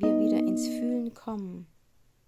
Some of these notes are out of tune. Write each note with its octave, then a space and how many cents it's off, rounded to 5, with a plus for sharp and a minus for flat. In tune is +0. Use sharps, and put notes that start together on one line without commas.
B3 -25 D#4 +0 D#5 +0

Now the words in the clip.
wir wieder ins Fühlen kommen,